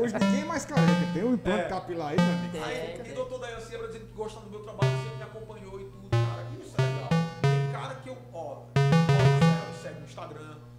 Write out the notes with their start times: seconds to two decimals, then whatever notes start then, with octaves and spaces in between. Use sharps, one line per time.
0.21 G3
0.77 E3
0.88 F3
2.18 F3
4.82 C3
6.13 A#2
6.79 C3
7.11 E3
7.44 C#3
8.76 C#3
8.92 E3
9.09 C#3
9.19 C3
9.24 C#3
9.41 E3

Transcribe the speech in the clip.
Hoje ninguém é mais careca. Tem um implante É. capilar aí, meu amigo. Tem. Aí, É, e doutor Dayan Siebra dizendo que gosta do meu trabalho, que sempre me acompanhou e tudo, cara. Isso é legal. Tem cara que eu, ó, Paulinho Serra me segue no Instagram.